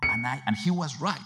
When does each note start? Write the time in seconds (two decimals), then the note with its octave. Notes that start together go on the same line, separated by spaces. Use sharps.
0.03 C#7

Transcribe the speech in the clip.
And I and he was right.